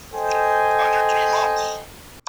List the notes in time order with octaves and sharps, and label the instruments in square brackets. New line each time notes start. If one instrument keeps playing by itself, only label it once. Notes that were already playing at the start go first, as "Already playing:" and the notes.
[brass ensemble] A4 C5 D#5 G5 G#5